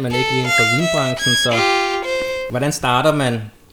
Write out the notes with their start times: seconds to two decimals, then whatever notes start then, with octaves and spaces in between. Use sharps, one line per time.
0.11 A4
0.47 F5
0.81 E5
1.20 G#6
1.52 F4 G4
2.05 C5